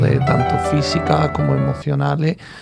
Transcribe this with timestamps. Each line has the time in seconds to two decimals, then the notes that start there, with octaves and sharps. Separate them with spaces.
0.08 E2
0.21 F#5
0.27 G3 E5
0.40 G5
0.46 E2 F#5
0.64 G3 D5
0.78 C#5
0.83 D3
0.92 E5
1.02 E2 F#5
1.20 D2 E5
1.39 D2 D5
1.57 D2 C#5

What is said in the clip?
De tanto físicas como emocionales